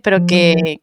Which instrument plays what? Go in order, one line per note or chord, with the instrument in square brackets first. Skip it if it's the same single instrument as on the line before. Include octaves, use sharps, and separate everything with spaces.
[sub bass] F3
F#3
F3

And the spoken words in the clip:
pero que,